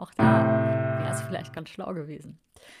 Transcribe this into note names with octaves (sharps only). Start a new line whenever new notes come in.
A2 C3